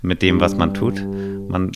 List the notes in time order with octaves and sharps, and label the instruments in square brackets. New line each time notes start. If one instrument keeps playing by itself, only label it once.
[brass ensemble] G2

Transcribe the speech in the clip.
mit dem, was man tut. Man